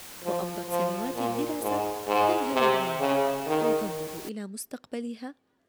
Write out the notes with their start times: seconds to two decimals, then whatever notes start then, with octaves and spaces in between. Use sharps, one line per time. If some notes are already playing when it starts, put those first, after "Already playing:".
0.23 F3
0.69 F3
1.15 A#2
1.62 G#2
2.07 G#2
2.53 C3
3.00 C#3
3.46 D#3